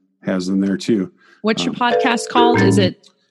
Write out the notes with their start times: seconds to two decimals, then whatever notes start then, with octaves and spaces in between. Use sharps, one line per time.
1.90 A4 B4 D5 F5
2.36 E4 G4 A4 A#4
2.54 A2 G3 C#4 A6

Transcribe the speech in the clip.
has them there too. What's your um, podcast called? Is it?